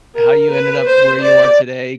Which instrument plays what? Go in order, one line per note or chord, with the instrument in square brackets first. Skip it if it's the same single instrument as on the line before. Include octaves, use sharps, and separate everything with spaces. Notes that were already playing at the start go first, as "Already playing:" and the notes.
[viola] A#4
B4
C5
D5